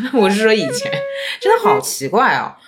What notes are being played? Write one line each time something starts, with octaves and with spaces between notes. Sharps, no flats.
G#5
E5
E5
B4
C#5
B4
G#4